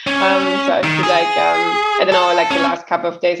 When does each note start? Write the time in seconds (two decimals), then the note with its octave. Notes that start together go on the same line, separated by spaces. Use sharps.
0.07 C#4
0.84 D#3
1.03 G#4
2.12 A4
2.50 C#4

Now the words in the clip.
Um, so I feel like um, I don't know, like the last couple of days